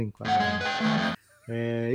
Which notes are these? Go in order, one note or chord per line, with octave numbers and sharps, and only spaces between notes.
A2 F#5
G#3
B4 G5
D#3 A3
F2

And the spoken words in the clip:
em quadro, né? É,